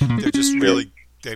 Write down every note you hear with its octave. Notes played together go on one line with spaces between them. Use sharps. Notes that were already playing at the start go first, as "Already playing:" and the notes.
C#3
A#2
G#3
D4
C#4